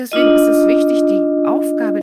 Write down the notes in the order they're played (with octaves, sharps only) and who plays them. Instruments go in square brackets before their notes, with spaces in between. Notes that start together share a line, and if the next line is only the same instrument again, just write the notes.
[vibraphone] D4 D#4 F4 D#5